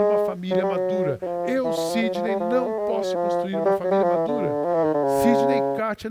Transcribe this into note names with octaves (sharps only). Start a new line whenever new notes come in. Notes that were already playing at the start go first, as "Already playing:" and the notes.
Already playing: G#3
F#3
G3
F#3
F#3
F3
E3
E3
F3
F#3
F3
G3
F3
A3
G#3
G3
F#3
F3
E3
G3
F#3
G3
F3
E3
D3
F3
E3
D#3
D3
C#3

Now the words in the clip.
uma família madura. Eu, Sidney, não posso construir uma família madura. Sidney e Kátia